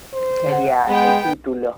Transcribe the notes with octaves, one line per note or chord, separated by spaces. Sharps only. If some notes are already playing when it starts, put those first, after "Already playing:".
C5
F#5
G#3 B3 G5